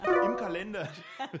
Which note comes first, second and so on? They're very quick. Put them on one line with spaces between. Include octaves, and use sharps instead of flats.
D#5 F#4 F4 D5 B4